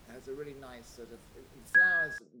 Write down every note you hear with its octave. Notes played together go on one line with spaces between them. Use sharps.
G#6